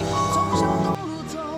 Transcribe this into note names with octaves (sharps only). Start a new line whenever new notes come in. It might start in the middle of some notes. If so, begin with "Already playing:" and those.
Already playing: G2 E3 G3
C#6
C#6
F#2 E3 A3 B5